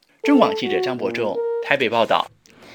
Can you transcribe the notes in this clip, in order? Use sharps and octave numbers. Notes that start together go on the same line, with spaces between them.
A4
F#4
A#2
A#4